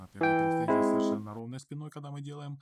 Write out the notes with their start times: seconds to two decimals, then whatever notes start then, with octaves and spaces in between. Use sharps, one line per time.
0.21 E3 G5
0.68 G#3 C4 E4